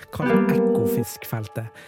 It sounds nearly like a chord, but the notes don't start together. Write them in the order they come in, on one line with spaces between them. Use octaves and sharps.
B3 G4 A#3 G3